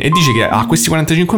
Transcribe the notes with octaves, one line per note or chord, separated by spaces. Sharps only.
C6
A#3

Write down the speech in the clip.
E, dice che a questi 45